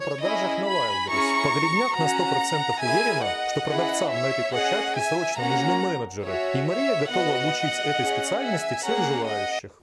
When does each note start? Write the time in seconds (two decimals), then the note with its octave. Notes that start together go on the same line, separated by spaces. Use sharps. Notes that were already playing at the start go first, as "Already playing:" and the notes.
Already playing: C#5
0.23 C#4 E4 G#4 D#5
0.66 G#5 B5
1.09 C#4 E4 G#4 A#5 C#6
1.96 C#4 F#4 F#5 A#5
2.82 A#3 E4 G#4 E5 G#5
3.25 D#5 F#5
3.68 C#4 E4 G#4
4.11 C#5 E5
4.53 C#4 G#4 D#5 F#5
4.97 E5 G#5
5.40 A#3 C#4 F#4 F#5 A#5
6.26 C#4 F#4 C#5 E5
6.69 C#5 E5
7.12 B3 F#4 D#5 F#5
7.98 C#4 G#4
8.41 E5 G#5
8.84 A#3 C#4 G#4 F#5 A#5
9.28 D#5 F#5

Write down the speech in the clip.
продажах на Wildberries. Погребняк на 100% уверена, что продавцам на этой площадке срочно нужны менеджеры. И Мария готова обучить этой специальности всех желающих.